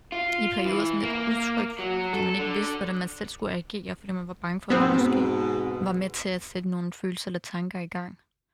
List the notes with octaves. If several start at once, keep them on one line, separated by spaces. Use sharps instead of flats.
F4
E3
A#3
F#3
A4
D3
G#2 B2 B3 C4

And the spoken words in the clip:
i perioder sådan et udtryk, fordi man ikke vidste, hvordan man selv skulle agere, fordi man var bange for, at man måske var med til at sætte nogle følelser eller tanker i gang.